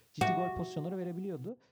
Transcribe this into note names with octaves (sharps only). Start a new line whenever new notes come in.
F#4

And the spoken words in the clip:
ciddi gol pozisyonları verebiliyordu.